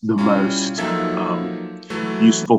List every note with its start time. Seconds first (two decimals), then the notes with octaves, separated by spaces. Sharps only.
0.18 G3 C#4 E4 F4
0.78 F3 F#3 A#3 D#4 A4 E5
1.90 E3 F#3 A3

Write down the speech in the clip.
the most um, useful